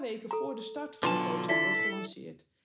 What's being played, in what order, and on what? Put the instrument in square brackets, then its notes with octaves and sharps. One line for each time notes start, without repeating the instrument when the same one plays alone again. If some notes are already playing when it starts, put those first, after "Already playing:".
[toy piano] A4 A#5
[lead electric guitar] B2 F#3 [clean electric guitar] D3 F4 A5 [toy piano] D4 B4
[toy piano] E4 D5 E5 [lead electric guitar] A4 [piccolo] B6